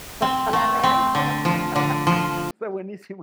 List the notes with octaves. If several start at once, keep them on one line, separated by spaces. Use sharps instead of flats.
C4
A3
C4
D3
F3
D3
F3